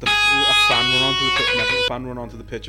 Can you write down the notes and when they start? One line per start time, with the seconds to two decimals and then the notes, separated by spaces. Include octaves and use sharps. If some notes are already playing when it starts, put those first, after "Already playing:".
0.07 G#4
0.71 F#4
1.37 C#5
1.48 B4
1.59 B4
1.70 B4